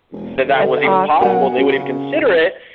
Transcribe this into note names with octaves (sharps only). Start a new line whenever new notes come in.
E1
D3
B2 A#4 F#5 G#5
F#2 C#4
C#3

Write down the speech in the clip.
that that That's was even awesome. possible. They would even consider it.